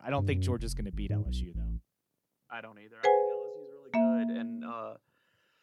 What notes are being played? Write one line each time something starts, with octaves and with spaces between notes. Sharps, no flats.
G2
F#2
F1
G#1
G#2
B1
A1
G#4 B4 C5 F#5 G#5
A#3 E5